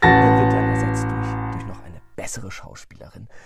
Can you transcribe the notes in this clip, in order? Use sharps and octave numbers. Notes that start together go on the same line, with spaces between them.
A1 F#4 B4 A5 A6 A#6